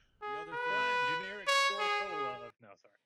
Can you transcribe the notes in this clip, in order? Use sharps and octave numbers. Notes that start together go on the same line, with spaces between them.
G#4
B4
C#5
G#4
G#4